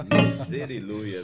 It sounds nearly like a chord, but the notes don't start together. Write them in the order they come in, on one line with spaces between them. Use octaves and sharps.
D4 G#3 C#4